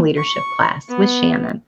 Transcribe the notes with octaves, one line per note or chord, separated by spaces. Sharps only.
C#6
B3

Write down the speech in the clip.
leadership class with Shannon,